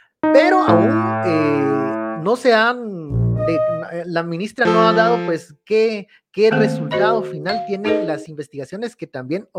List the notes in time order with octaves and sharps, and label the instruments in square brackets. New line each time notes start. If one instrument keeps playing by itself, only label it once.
[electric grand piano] D#4
A2
[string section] A#1
D#5
[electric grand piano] F3 A4
[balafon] D#3 A3 A#3 C4 C5
F#4 C5 D#5 B5
F5
D#4 G#4 A4 B4 D#5